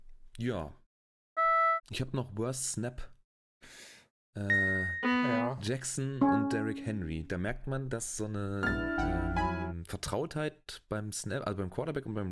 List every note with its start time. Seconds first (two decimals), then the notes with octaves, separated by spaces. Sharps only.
1.38 E5
4.50 A#6
5.03 B3
6.21 C#4
8.63 A#1 G#3 B3 D4 E4 F6 A6
8.98 A1 F#5 G5
9.36 F#3 E4 G#5 B5